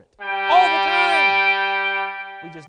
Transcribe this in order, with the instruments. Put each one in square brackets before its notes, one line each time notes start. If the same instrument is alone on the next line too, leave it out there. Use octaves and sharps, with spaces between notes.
[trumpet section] G3 G5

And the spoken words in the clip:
it. All the time. We just